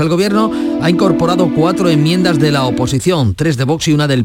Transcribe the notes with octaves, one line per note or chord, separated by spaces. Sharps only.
B3 D4 E4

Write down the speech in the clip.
El Gobierno ha incorporado cuatro enmiendas de la oposición, tres de Vox y una del